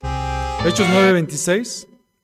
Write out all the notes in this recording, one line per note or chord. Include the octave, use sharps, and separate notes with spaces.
C2 C4 G4 G#4
A2 D5
A2 G3 F#4 F5
B3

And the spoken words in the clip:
Hechos 9:26,